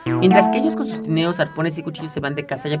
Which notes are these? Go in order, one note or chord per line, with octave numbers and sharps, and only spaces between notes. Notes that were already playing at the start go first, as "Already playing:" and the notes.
B2 E4
A3 F#5 A5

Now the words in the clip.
mientras que ellos con sus trineos, arpones y cuchillos se van de caza y a